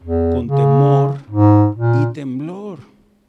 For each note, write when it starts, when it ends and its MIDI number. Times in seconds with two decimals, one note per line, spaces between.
0.04 0.38 40
0.44 1.15 49
1.30 1.68 44
1.75 2.07 46